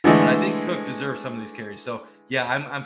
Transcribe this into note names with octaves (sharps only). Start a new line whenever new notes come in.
D3 E3 G#3 A3